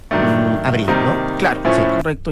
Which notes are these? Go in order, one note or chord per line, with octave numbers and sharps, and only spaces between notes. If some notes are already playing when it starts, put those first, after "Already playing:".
G2 D#3 F#3 A3 D4
C3 D#3 G3 A#3 D#4
A2 F3 A3 C#4 E4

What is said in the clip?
Mm, abril, ¿no? Claro, sí. correcto.